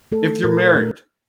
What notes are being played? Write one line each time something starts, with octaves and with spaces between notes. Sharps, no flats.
A3 A4
A#2 A#4
A3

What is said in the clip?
If you're married,